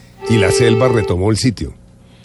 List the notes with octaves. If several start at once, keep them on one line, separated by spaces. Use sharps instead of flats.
G4 A4